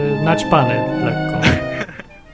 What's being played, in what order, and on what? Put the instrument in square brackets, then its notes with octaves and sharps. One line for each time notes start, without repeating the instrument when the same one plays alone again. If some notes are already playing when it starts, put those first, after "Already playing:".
Already playing: [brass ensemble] A2 G#3 D#4 [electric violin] A5
[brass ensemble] C#3 F#3 C4 D#4
[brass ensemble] D#3 F#3 C4 D#4 [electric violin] F#5
[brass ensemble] C3 E3 C4 E4 [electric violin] D#5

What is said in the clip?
naćpany lekko.